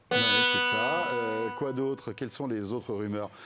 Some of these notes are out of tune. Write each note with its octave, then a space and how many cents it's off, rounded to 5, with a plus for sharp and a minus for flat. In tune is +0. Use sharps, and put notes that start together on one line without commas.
B3 -5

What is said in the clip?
Ouais, c'est ça. quoi d'autre? Quelles sont les autres rumeurs?